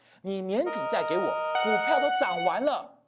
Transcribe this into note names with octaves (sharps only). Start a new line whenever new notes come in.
A#4 D#5
F#5